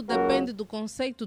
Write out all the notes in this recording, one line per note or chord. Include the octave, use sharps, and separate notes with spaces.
C#2 C#3 F#3 A#3 F#4 A#4